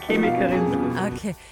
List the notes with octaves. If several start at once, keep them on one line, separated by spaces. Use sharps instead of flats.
F3 A#3 D#4
B2 F5
A#3 C#4
F2 G#4
C#3 F3 B3
B2
F#3 B3